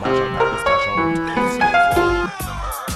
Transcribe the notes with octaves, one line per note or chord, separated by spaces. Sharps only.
C3
A#4
C#5
E3
B3
G#5
F5
F4